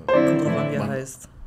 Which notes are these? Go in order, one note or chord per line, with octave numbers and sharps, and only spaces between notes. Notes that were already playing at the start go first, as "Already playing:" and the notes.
C5
D3 F#3 C4 E4 D5
A2 E3 A3 E4